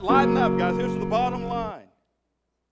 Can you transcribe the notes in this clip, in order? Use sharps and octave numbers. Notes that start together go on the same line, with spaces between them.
C#3 F#3 A#3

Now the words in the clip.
Lighten up, guys. Here's the bottom line